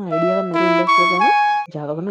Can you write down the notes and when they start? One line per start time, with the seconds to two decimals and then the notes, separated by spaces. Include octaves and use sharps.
0.12 E5
0.54 E4
0.88 C#6
1.20 G#5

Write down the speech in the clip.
අයිඩියක නැති ඉන්දස්්‍රේ ගන ජාගන